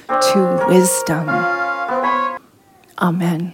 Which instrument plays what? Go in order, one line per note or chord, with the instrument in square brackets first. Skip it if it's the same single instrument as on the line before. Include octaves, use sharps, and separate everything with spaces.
[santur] C4 D4 C#5
A#4 C#5
[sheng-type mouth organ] C#4 F5 [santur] F4
[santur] B3 [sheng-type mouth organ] C4
[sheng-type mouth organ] C#5 [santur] G#5 B5 C6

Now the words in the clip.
to wisdom. Amen.